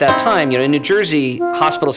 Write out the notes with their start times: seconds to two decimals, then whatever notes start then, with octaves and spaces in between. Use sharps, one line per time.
0.08 C4 D#4 E4
1.38 F4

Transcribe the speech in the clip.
that time, you know, in New Jersey, hospitals